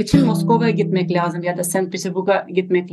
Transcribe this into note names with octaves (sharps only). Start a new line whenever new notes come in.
E3 G3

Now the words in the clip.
için Moskova'ya gitmek lazım ya da St. Petersburg'a gitmek